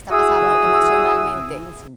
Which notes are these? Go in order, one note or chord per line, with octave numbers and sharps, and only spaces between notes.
E4 F#4 G#4 D#6 E6